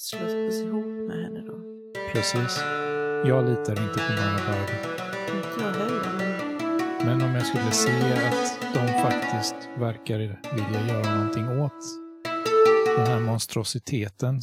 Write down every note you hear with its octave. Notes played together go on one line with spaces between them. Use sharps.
A3
G3
G3
F#3
D3
E3
E3
E3
F#3
G3
G3
E3
F#3
G3
E3
E3
D3
D3
E3
F#3
G3
D4
E4
F#4
E4
E4
C#4
B3
A3
C#4
B3
C#4
B3
B3
G4
F#4
E4
D4
C#4
D4
C#4
B3
D4
E4
E4
A4
G4
F#4
F#4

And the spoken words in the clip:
slå oss ihop med henne då. Precis. Jag litar inte på Narabardo. Inte jag heller, men Men om jag skulle se att de faktiskt verkar vilja göra någonting åt den här monstrositeten